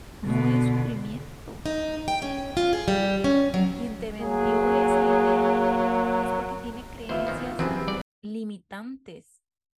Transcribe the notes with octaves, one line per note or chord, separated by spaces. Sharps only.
B2 D3
D#4
G5
C#4
F4
G#4
G3
C#4
F#3
F#3 A#3 G#4
D#2 F3 B3 E4 F4 C5
A#2 D#3 F3
F#2 C3 E3 C4 G#4 B4
G#2 G3 D5